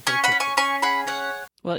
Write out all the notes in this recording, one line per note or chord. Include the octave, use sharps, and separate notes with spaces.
C#4 G#5 C#6
F#5 B5
C#4
G#5 C#6
C#4 G#5 C#6
G#4 F#5 B5
C#4 C#5 F#5